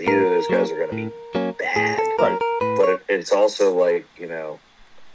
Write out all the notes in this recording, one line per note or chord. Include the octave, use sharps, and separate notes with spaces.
A2 A#4
F#3 A#3 C#4
A2
F#3 A#3 C#4
A2 G#4
A4
F#3 A#3 C#4 A#4
A#4
A2 B4
C#5